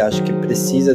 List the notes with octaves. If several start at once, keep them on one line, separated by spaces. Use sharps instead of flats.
D#3 F#3 F#4 G#4 C5